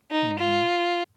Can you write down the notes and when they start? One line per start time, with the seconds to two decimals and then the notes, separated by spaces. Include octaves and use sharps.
0.11 D#4
0.39 F4